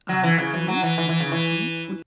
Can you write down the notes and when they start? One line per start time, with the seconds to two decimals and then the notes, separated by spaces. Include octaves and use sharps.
0.09 F#3
0.24 E3
0.38 C#3
0.53 E3
0.68 F#3
0.83 E3
0.98 E3
1.09 E3
1.20 C#3
1.32 E3